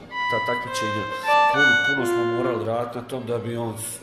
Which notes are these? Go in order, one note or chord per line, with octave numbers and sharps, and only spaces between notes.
B5
C5
D5 A5
F#5
F4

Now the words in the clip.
ta takmičenja, puno, puno smo morali raditi na tom da bi on